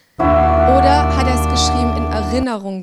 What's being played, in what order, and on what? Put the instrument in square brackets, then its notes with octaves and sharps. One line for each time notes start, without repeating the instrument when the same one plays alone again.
[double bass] D#2 D4 [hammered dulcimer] E4 F#4 E5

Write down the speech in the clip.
Oder hat er es geschrieben in Erinnerung